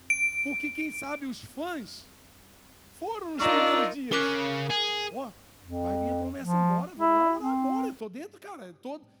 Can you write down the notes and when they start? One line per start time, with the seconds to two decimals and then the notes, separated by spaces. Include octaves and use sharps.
0.10 D7
3.40 D4 D#4 F4 A#4 D#5 A#5 C#6 E6
4.12 C#3 A#4 D6 F#6
4.70 G#4
5.63 F2
6.40 F3
6.99 E4
7.41 C4